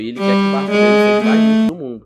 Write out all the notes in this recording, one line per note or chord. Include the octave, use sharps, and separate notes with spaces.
G3
G#3
A3